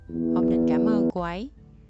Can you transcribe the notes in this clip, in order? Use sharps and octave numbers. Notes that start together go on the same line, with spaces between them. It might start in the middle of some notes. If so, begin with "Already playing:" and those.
E2